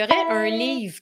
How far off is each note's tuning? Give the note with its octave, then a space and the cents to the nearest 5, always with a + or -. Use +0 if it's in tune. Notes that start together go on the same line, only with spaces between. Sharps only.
E4 +0 E5 +30 B5 +0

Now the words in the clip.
y aurait un livre